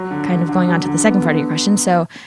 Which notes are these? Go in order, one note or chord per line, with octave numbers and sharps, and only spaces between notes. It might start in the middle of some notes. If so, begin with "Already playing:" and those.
Already playing: F#3
D3
D3
D3
F#3
D3
B3
D3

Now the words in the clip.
kind of going on to the second part of your question, so